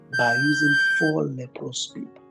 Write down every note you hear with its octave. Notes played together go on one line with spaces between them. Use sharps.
G6